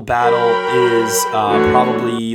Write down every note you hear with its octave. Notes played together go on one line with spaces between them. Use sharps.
F#3 A#4 G5 B5
D3 E3 A3 F#4 C#5